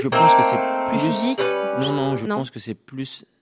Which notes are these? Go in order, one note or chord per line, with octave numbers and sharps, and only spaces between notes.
A3 A#3 C4 D#4
G3 C#4 B4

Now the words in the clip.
Je pense que c'est plus, physique? Non, non, je pense que c'est plus.